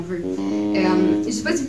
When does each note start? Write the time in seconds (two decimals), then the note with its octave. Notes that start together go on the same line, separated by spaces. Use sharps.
0.23 F#2
0.37 G2
0.51 G#2
1.48 A2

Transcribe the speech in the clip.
veut. Euh, je ne sais pas si vous